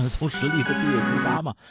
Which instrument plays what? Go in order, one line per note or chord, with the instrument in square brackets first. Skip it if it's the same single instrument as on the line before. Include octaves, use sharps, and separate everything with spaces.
[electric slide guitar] G3 [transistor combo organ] F#5
[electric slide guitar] G#3 C#4 [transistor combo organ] G#5
[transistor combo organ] G#4
B2 F#3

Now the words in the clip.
从实力的地位出发吗？